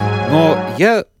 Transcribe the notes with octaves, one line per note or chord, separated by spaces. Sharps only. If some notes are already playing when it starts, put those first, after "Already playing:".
Already playing: G#2 F#3 G#5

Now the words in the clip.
но я